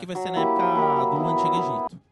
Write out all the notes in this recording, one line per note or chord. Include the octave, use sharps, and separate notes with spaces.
F#3
A#3 E4 G4
F#3
A#3 E4 G4
F#3
B3 E4
F#3
B3 E4